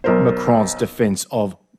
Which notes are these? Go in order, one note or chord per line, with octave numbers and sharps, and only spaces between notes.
B1 A#4 C5